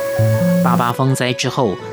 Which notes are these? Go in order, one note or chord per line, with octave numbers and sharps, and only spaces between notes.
A2
F3